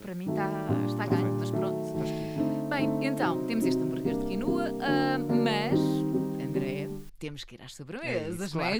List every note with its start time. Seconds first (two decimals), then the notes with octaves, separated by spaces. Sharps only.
0.26 D#3 F#3 A3
0.69 A#2 G3 D4
1.10 A#2 G3 D4
1.53 D#3 F#3 A3
1.94 D#3 F#3 A3
2.36 D3 A3 C4 D#4
2.77 D3 A3 C4 D#4
3.20 C3 F#3 C4 D#4
3.61 C3 F#3 C4 D#4
4.03 C3 G3 A#3 D4
4.45 C3 G3 A#3 D4
4.87 D3 F#3 A#3 D4
5.29 D3 F#3 A#3 D4
5.71 D#3 G3 C4 D#4
6.13 D#3 G3 C4 D#4
6.54 D3 G3 D4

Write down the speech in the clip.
para mim está, está Tá ganho, feito. mas pronto. Está esquivo. Bem, então, temos este hambúrguer de quinoa, ah, mas, André, temos que ir às sobremesas, É isso, não é?